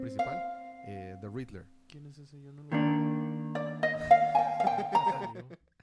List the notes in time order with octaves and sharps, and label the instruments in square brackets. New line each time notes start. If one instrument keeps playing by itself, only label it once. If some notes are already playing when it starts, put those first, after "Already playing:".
Already playing: [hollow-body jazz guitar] C4
[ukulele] F5
[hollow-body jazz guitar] D#3 A#3 D4
[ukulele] D5
D#5
F5
G#5
G5
F5
G5
A#5